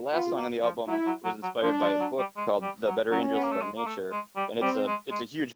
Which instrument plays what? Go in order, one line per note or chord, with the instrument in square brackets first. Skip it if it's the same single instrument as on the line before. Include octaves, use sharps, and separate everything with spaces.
[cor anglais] B3 [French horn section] F4
[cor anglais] A#3
F3
[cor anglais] F#3 [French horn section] E4
[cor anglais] F#3
F#3
F#3
[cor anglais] F3 [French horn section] D4
[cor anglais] F3
F#3
G3
G#3
G3
F#3
[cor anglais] F#3 [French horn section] C#4
[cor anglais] B3
A#3
A3
G#3
A#3
A3
G#3
G3
[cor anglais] G3 [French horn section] C4
[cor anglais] G#3
G#3